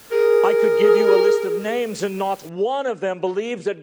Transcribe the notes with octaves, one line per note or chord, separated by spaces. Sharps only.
G#4 A#4